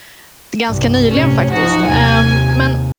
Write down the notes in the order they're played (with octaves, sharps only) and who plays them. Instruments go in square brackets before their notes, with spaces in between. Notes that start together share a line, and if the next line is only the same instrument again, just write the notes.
[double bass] C2 G2
[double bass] A2 C3 [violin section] C#4
[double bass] F3 D#4 [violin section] F#4
[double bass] D#2 C3 [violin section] G#5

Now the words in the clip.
ganska nyligen faktiskt. Ehm, men